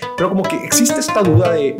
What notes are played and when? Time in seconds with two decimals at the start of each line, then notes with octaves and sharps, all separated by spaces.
0.02 B3
0.18 D5
0.44 E4
0.72 D4
0.89 D#4
1.08 F4
1.25 A#2
1.45 A3